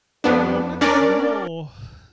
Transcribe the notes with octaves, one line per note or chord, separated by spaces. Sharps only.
F2 B3 D4
C#4 D4 A#4 D5